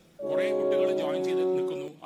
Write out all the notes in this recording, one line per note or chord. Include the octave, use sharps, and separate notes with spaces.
C#3 G#3 D#4 F#4 C#5
F#3 C#4 F#4